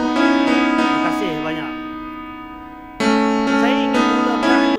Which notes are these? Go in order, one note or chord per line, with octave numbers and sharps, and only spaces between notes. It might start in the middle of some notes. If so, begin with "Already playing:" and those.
Already playing: B3 D#4
C#4 E4
B3 D#4
B3 D#4
A3 C#4
A3 C#4
B3 D#4
C#4 E4